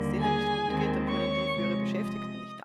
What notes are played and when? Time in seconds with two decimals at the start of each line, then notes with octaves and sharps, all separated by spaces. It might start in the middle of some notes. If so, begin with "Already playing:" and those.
Already playing: D#2 D3 G3 A#3
0.19 G#4 G#5
0.64 D#2 D#3 G#3 C4
1.09 C#5 C#6
1.54 C3 F3 G#3
1.99 D#5 D#6